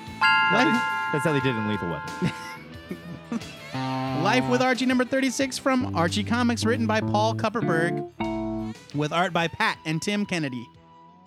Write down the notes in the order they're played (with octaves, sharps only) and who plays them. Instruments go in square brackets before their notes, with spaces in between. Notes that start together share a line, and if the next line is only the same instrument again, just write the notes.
[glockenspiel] A5 C6 F6 G#6 C7 F7
[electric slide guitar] C3
[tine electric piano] G2
G#2
A2
[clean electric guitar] D3 A3 [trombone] F4
[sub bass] F1 [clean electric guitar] A2 F#5 A#5 [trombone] E4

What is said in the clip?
That's how, they, that's how they did in Lethal Weapon. Life with Archie number 36 from Archie Comics, written by Paul Kupperberg, with art by Pat and Tim Kennedy.